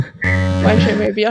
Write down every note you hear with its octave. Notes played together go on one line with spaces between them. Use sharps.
F#2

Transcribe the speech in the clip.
完全没必要。